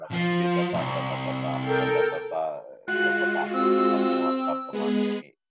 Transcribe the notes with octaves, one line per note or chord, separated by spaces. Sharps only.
F3
C2
A4 A#4 G5
G#3 F4 F#4 F#6
C4 E6
G#3 B3 G#4